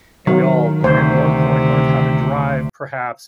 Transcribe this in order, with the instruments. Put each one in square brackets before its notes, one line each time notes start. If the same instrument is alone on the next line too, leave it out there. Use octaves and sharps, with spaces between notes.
[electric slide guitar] D#3 [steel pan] F#3
[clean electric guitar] D2 [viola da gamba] C3 [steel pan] C5